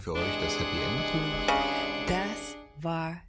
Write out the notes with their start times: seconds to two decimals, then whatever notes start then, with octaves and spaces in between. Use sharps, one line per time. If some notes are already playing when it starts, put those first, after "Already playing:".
0.15 C3 E3 G#3 D4 G#4 F#5
1.48 C#3